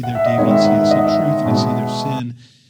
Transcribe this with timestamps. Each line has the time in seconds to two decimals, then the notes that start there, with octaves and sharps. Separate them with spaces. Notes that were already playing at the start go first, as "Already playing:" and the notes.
0.03 F#5
0.15 E5
0.26 D#5
0.38 G#2 D#3 G#3 B3 C#5
0.51 E5
0.65 F#5
0.78 E5
0.91 D#5
1.04 E5
1.46 B2 G#3 B3